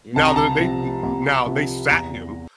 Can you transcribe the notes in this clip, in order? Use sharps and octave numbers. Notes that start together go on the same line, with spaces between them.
C2 A5
A#5
A5
C3 F3
C2
C3 F3
E2 A#5